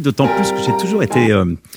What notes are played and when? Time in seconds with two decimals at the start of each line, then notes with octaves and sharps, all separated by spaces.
0.23 G3 C4 F4 A#4 G#5
0.67 A#5
1.10 D#3 G#3 C4 G#5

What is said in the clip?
D'autant plus que j'ai toujours été, euh,